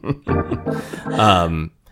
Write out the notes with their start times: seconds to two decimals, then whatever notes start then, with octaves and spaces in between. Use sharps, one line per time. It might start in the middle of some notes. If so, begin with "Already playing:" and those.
0.28 F2 D#3 A#3 D4 G4
0.66 D#3 A3 C4
1.05 D#3 A3 C4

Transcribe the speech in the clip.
um,